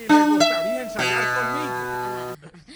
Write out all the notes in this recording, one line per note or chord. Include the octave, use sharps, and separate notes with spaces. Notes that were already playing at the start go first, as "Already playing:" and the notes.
D4
E5
B2